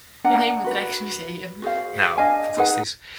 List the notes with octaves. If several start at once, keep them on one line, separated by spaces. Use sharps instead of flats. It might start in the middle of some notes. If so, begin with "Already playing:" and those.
D4 F5 F#5 A#5
F#4 B4
F#4 G#4 C5 F5
D4 D#5 F5 G#5
D#4 G#4 B4 F#5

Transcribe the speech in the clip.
Ja. Neem het Rijksmuseum. Nou, fantastisch.